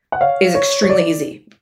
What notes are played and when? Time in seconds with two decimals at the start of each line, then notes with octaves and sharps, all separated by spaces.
0.12 F#5
0.21 C#5 F5
0.55 C#5
0.83 C#5
0.89 D5